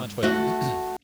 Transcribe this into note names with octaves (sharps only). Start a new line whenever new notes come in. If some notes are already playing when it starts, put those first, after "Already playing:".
A3 F#4